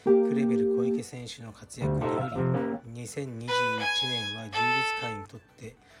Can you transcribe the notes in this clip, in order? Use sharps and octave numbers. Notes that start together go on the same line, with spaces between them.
A#3 G4
D2 G3
D#4 F4 G4 A4 C5 E5
E5 F5
C3 F3 C4
A#3 C#4 G4
B4
G#5
A4